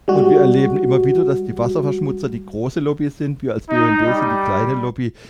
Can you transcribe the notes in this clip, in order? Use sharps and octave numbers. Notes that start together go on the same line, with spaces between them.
G3 G#3 F#4
D#4
G3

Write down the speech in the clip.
Und wir erleben immer wieder, dass die Wasserverschmutzer die große Lobby sind. Wir als BUND sind die kleine Lobby,